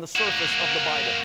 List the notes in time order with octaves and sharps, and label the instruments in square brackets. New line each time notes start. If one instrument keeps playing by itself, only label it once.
[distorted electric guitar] A#3 F#4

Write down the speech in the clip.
the surface of the Bible.